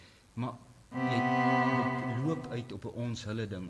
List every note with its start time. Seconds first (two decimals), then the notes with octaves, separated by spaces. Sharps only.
0.94 C3 B3